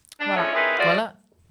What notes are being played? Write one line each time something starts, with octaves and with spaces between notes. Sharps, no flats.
D4
F3 G#3 A3 C#4 C#5
C4 D#4 E4 G#4 A#4 B4
F3 G#3 A3 F4 F#4 D5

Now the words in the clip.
Voilà. Voilà.